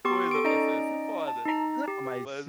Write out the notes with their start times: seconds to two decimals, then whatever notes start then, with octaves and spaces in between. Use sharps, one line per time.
0.05 B3 G4 C6 C#6
0.31 A4 C#6 D7
0.44 C#4 D#4 D5 D#5 A#5 D7
1.28 A5
1.45 D#4 A#5
1.88 G4